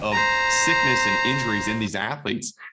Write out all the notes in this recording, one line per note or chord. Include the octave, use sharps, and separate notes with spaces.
C5 A#5